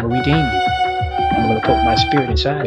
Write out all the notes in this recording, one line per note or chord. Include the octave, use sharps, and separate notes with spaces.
F#5
G5
G5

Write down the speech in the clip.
gonna redeem you. I'm gonna put my Spirit inside